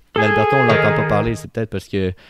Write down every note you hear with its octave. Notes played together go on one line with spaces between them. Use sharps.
G#4 A4 G#5
D#3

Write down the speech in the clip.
l'Alberta, on l'entend pas parler. C'est peut-être parce que